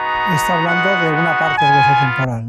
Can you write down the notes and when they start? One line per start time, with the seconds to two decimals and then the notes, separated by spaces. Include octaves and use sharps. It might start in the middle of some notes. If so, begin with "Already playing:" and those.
Already playing: G#3 B3 D#4 F#4 A#5
0.67 F#5
1.12 F#5
1.57 B3 F4 G#5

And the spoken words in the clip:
está hablando de una parte del hueso temporal.